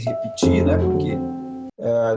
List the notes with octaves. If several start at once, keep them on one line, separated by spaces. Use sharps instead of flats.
E5
F1
F#3
D3
C4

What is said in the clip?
repetir, né, porque é,